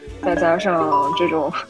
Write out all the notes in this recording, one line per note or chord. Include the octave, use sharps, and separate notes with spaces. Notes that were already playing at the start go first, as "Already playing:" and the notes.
D4
D5
D#5
G4
B5
D6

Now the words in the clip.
再加上这种